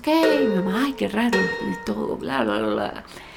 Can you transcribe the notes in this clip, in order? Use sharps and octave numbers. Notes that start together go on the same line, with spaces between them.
A4 A#4 C5
A#4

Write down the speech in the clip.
qué, y mi mamá, ay, qué raro, y todo, bla, bla, bla, bla.